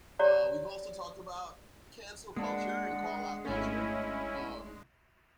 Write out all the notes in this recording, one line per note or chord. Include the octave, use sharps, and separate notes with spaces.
G4 C#5 D5 A#5
G#3 A#3 D4 F#5
G#1 A3 C#4 E4 D#5